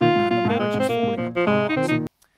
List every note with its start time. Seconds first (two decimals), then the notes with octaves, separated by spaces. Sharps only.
0.01 A#2 D#3 F4
0.16 G#2
0.31 A#2 F4
0.45 G#2
0.49 A#3
0.59 A#2 G#3
0.74 G#2
0.80 C4
0.89 A#2 A#3
1.03 G#2
1.17 A#2 F3
1.36 F3
1.47 G#2 C3 G#3
1.69 D#4
1.76 D#3 C4
1.84 F3
1.89 A#2 D#3 D#4